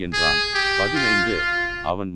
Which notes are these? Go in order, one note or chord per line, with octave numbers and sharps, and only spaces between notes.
G#4
G4
F4
F4